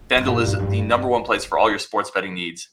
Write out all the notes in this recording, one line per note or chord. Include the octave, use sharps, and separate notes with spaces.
G2
A#2
G2
F2
G2